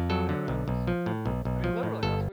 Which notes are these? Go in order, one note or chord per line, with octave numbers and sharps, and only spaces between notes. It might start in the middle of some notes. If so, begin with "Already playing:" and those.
Already playing: F2
F#3 A4
D3
B1
B1
F3
A2
B1
B1
F3
A2
G1 A4